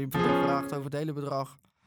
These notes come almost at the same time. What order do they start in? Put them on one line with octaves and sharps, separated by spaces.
F3 G#4 B3 C#4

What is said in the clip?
je vraagt over het hele bedrag